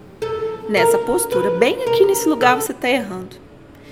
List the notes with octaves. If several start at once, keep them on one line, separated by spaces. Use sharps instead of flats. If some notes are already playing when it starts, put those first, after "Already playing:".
A4
A#4
B4
A#4
A4